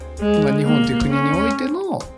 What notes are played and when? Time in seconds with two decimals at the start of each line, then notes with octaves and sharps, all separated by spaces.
0.20 G#3
0.64 A#3
1.10 C#4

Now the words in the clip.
今日本という国においての